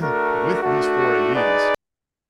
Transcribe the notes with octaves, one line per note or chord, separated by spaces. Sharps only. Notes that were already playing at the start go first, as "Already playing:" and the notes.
Already playing: A3 D4 F#4 A#4
A3 D4 F#4
D#4 G#4 B4 D5